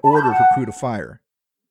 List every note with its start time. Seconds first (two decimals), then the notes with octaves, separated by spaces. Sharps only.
0.04 A5
0.10 B5
0.16 G6
0.23 A5
0.29 F#5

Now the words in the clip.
ordered her crew to fire.